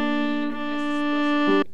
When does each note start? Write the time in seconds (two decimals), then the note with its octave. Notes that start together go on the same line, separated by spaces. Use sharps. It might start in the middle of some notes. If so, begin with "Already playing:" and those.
Already playing: A#3 D4
0.53 D4
1.47 G3